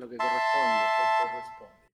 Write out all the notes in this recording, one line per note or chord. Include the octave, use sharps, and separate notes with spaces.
E5 A5 C6